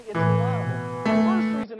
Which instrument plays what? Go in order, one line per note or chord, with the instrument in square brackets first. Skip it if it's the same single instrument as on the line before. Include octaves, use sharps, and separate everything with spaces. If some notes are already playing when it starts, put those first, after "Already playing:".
[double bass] A2 [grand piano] E3
[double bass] B2
[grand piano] A3